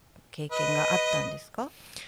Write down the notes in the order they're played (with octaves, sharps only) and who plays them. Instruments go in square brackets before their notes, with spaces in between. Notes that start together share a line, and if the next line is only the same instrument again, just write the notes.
[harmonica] B4 D#5